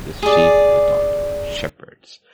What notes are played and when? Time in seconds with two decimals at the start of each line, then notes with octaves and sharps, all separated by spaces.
0.22 G#4 D5